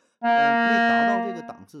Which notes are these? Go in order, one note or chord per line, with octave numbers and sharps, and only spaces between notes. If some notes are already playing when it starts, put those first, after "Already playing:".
A#3